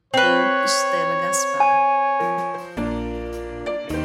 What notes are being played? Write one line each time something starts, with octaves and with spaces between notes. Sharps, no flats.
C4 B4 C#5
G#5